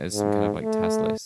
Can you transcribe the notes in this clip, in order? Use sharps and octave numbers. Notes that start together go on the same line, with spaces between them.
G#2
A3